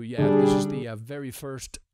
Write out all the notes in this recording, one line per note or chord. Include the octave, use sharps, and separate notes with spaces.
D3 G3 C#4 D4 G#4